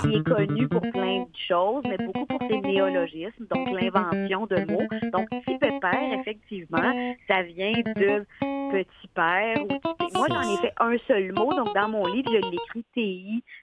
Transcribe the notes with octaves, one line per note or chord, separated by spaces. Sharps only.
D3
D#3
E3
D#3
D3
D3
F3
A#3
B3
B3
A#3
B3
C4
B3
C4
C#4
C#4
C4
B3
A#3
G#3
G3
G3
G#3
A3
A3
A#3
A3
B3
C4
D4
C#4
C4
C4
B3
A#3
A3
G#3
C#4
C#4
D4
C#4
E4
F4
F#4
F4
F4
F#4
G#4
A4
B4
A#4
A#4
A#4